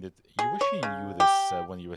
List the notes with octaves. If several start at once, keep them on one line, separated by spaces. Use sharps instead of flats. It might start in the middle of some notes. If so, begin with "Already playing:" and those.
G#4
C#5
C#3
G4